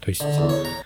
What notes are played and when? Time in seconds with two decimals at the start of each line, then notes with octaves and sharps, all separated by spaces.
0.20 D3
0.38 E2
0.49 C#5
0.65 A#5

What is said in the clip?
То есть